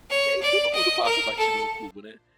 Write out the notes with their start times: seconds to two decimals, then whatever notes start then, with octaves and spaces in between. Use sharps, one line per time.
0.10 C#5
0.42 D5
0.74 D#5
1.06 A#4
1.37 A4